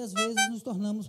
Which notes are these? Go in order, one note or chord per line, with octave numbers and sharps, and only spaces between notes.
E5
G5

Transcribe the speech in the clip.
às vezes nos tornamos,